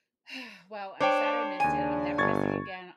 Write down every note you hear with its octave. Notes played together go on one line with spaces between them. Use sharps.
D4 C5 C#5 G5
D#2 C#3 D4 G#5 D#7
G1 C#6 G#6 A6